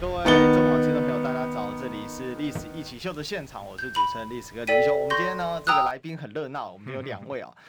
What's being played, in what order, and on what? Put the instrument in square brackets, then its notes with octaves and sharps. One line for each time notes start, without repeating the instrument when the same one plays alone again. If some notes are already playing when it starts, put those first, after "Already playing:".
[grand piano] D#3 B3 A6 G7
[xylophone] G6
B5 F#7
A4 D5 G5 B6 D#7
C6 C#6 G6 A#6
G5 A#5 D#6 E6 F#6